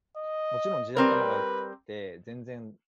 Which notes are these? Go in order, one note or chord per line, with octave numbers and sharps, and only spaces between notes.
D#5
G3 C4 A#4 B4